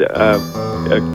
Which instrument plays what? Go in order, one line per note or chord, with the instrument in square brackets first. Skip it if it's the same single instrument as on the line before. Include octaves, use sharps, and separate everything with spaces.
[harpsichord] E2
D5
A2
E2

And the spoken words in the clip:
uh, a